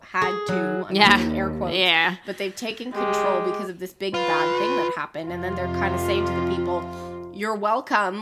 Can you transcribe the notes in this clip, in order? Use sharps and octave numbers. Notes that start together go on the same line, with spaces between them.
G#4
F#3
D#2
G#3 G4
F4 B4
F2 C3 F4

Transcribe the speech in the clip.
Had to, I'm Yeah. using air quotes. Yeah. But they've taken control because of this big bad thing that happened, and then they're kind of saying to the people. You're welcome.